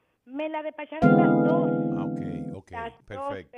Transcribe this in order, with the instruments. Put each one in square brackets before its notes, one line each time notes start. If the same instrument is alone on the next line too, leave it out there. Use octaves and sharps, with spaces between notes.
[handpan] D3 E3 G#3 B3 C4 F5